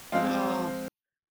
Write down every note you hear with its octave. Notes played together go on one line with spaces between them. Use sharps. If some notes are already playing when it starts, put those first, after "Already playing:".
F3 G#3 C4 F4 F5